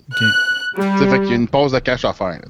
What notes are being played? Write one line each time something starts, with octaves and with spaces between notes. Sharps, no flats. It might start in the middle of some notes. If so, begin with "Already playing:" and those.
F#6
G3